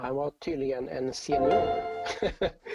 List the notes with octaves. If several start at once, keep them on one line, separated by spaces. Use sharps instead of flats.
F5
C5
A4
F5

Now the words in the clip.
Han var tydligen en senior.